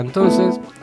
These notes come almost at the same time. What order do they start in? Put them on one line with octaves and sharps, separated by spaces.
A3 B3 E4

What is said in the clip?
Entonces,